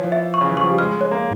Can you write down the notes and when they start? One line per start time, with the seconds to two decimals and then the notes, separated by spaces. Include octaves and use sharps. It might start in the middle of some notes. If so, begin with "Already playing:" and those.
Already playing: E3 F3 C#5
0.12 E5
0.34 C#6
0.41 C#3
0.49 E3
0.57 F3 C#6
0.69 G3
0.78 G#3 F6
1.01 C#5
1.11 A#3